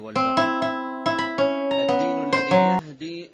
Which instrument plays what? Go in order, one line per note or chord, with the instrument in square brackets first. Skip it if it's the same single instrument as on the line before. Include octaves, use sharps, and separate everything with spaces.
[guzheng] C4
E4
E4
E4
B5
C#4
A#5
B3
C5
F#3